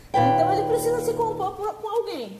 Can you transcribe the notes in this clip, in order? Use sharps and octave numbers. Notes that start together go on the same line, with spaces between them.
D#2 A#2 B4 G5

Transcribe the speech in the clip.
Então ele precisa se compor por, com alguém.